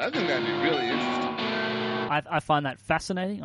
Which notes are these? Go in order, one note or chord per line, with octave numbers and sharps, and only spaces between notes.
D2 F4
F#5
D#2 B2
B2 A3